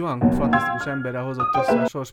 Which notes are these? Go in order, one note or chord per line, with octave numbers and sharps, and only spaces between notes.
D#2 B2 F#3
F5 G5 C6 E6 G#6
F6
D#6
C5 G5
A#3 G#4 B4 E5